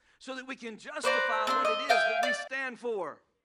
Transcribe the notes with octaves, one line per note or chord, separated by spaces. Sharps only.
B4 C5 D5 A#5
C4 D4 C6
D#5
E5 F5 G5 G#5
D5